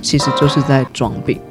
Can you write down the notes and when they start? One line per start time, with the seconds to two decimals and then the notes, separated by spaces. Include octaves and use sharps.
0.20 G3 C4
0.47 C#4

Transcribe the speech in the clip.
其实就是在装病。